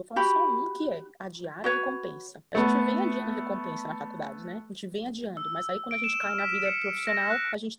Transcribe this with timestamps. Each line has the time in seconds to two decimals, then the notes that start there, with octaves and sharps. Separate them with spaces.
0.16 F#4 G4 B5
1.64 F#4 B4 C#5
2.55 A3 B3
5.37 E6
5.56 E6
5.91 D7
6.04 E7
6.21 F6
6.38 B6
6.66 C#7
6.86 D7
7.07 A#6
7.30 F#6